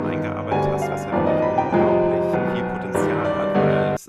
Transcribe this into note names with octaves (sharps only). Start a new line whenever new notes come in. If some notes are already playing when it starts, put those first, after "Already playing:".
Already playing: G1 G2 D#3 G#3 B3
D2 D3 G3 G#5
F5
F1 F2 D#3 B3 D5
D#5
B5
G5
F1 F2 C3 F3 G#3
B1 B2 B3
G1 G2 D#3 G3 D5
D5
G2 D3 G#3 B3